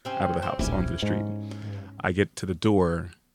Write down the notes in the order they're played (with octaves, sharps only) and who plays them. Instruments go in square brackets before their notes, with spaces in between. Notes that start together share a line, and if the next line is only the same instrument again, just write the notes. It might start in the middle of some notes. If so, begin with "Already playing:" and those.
[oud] C3 C4 C#4
C4
[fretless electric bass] D1 A#1 [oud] C#4 E4 G4
[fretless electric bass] G#2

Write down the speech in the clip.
out of the house onto the street. I get to the door.